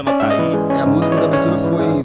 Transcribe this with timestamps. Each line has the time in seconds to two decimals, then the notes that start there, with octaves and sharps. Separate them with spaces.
0.07 C#4 D5
0.20 G#2 E5
0.30 D#5
0.39 E3
0.54 G#3
0.70 C#4
0.86 G#2
1.02 E3 D#5
1.12 C#5
1.17 G#3 D5
1.33 C#4 C#5
1.48 G#2
1.65 E3
1.80 G#3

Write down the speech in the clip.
anotar aí. E a música da abertura Isso, foi tá.